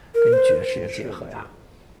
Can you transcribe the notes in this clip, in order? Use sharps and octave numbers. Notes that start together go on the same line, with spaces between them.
A#4
C5